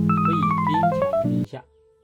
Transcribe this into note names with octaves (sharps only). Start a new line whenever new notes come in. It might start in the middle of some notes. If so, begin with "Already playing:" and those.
Already playing: G#2 E3 G#3
E6
D#6
E6
D#6
D6
C#6
C6
B5
A5
F5
C5
C#5
E5
B2 F#3 A#3 D4